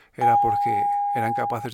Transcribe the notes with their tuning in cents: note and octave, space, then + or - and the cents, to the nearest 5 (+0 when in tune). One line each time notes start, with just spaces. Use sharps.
G#5 -35